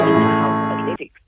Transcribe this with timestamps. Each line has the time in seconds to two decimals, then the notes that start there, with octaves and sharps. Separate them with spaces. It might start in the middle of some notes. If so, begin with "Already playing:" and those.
Already playing: A1 E4 G#4
0.14 A2